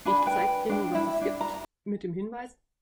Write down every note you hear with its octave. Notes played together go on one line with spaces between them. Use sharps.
D4 G#5 B5
B4 G5
D4 G5
E4
D4
A#5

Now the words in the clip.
Ich zeig dir nur, was es gibt, mit dem Hinweis,